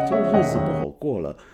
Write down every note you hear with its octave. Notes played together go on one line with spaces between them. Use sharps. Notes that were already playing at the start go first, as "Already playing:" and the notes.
Already playing: C#3 D#5 F#5
G#3 C#5 E5
D#2 D#5 F#5
D#2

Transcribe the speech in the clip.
这个日子不好过了，